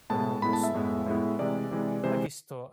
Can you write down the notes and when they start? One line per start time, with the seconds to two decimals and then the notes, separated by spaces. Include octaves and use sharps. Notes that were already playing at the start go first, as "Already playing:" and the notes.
0.10 A2 G#3 B3 E4 A5
0.42 A2 G#3 B3 E4 B5
0.53 A5
0.64 E5
0.74 A2 G#3 B3 E4
1.06 A2 G#3 B3 E4
1.39 C3 E3 G#3 D5
1.71 C3 E3 G#3
2.03 C3 E3 G#3 C5